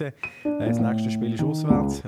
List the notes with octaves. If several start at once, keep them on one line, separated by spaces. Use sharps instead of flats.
D#7
D4
A#2
A2
D#3
C#2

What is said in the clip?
Äh, das nächste Spiel ist auswärts.